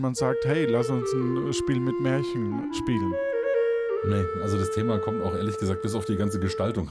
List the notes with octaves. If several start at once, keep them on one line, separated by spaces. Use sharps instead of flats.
A#4
A4
G4
F4
F4
C#4
D4
E4
E4
C#5
A#4
C#5
A#4
G4
A4
A4